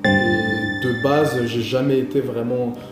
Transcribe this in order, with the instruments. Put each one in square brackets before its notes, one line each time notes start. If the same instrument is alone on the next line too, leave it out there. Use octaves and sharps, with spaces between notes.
[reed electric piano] D2 G2 [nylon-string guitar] C4 [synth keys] A6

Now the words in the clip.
Et de base, j'ai jamais été vraiment